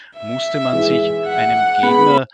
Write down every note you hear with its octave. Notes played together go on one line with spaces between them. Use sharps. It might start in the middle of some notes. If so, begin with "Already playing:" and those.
E5
E3 G#3
F#5
G#3 B3 B5